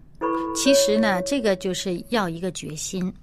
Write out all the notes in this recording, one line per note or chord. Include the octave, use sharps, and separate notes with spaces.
E4 A4 B4 B5 C#6
C#5